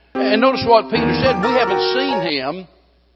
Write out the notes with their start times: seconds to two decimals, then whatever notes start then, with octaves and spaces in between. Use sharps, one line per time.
0.15 C4 G4
0.95 E2 D#3 A#3
1.26 G5 D6
1.43 A#4 A#5 D6 E6 F6 A6
1.67 F#4 A#4 G5
2.09 C#5 G#5 A#5